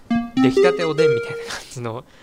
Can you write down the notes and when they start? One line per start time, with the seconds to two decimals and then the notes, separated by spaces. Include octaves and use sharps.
0.10 A#3
0.37 C4
0.57 G4
0.63 G#4
0.81 G#4
0.98 A#4